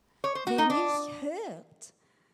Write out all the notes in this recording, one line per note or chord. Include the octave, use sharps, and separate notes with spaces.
C#5
C5
F#4
D#4
D4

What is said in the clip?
Wer mich hört,